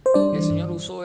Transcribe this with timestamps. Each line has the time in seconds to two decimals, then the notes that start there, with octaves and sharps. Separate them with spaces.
0.06 C5
0.14 G3 D4 D5
0.33 E3
0.50 G2